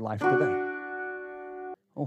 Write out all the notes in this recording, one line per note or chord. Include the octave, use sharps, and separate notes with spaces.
D4 F#4